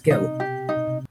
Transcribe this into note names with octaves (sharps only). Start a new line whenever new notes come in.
B2
C3 D#4
G4
D#4
B2
C3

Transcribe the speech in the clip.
¿qué hago?